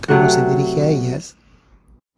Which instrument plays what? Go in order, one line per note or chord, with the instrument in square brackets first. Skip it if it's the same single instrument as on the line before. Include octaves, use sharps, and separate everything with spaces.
[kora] C3 F#3 A3 F#4